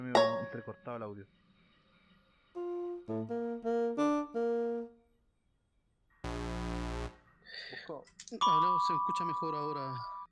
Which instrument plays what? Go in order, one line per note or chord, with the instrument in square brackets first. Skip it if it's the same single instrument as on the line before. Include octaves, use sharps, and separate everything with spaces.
[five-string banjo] C#5 A#5
[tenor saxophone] F4
A2
A#3
A#3
D4
A#3
[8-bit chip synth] A#1
[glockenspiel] B5 C#6 D6